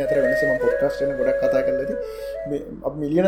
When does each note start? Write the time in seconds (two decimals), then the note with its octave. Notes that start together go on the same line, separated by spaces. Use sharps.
0.05 D#5
0.15 C#5
0.25 D#5
0.59 B4
0.71 C#5
1.92 B4
2.02 A4
2.18 C#5
2.35 E5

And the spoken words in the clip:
අතර වෙනසම පොඩ්කස්ටන ගොඩක් කතා කරලද මිලියන